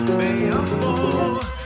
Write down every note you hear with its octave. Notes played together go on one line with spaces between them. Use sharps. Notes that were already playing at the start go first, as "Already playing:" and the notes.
Already playing: A#2
F#3
A#2
F3 G#3
F#2
D#3 G#3
F2 F#4
C#3 F#3 C#4
A#2 F4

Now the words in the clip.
ביפו.